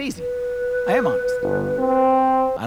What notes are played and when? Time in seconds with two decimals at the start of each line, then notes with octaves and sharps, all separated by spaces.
0.18 B4
1.42 G1
1.79 C4